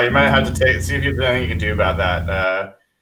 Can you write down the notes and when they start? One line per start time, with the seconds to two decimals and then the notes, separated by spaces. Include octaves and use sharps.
0.10 E1 D#2 A3
0.45 B1 F2
1.34 G1 E2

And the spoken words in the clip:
You might have to take see if there's anything you can do about that. Uh,